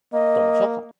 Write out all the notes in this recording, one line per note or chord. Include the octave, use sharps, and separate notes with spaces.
A#3 D#5